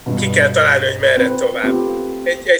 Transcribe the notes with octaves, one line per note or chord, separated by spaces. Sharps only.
G2 B2
C4 B4 C5
A3 B3 C4 F4 G4 B4